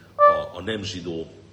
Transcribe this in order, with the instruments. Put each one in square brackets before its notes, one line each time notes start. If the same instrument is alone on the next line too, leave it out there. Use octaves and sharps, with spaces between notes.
[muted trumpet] D5